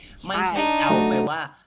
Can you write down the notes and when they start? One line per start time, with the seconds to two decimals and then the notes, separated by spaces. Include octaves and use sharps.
0.55 D4 D#4
0.89 A3 F#4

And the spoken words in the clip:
ไม่ใช่เอาไปว่า